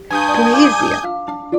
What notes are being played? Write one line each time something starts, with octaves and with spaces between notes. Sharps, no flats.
G2 G#5 D#6 G6